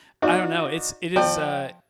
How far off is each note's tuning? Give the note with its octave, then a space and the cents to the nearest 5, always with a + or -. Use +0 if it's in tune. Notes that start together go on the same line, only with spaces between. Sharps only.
D#4 +0 F#4 -30 D5 +0
F3 +15 D5 +45 G5 +0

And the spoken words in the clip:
I don't know. It's it is. Uh,